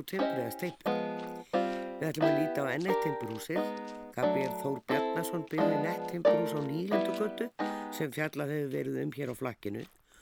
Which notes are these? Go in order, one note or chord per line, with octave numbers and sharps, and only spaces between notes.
C#4 E4 G4 C5 D#5
F3 G#3 B3
G3 C4 F4
B3 E4 G4
D4 G4 A#4
G#3 B3 D#4
F#3 A3 D4
C4 E4 A4
F3 G#3 B3 D4
A3 C#4 F4 A#4 D5
G3 B3 E4
G#3 B3 D#4 G4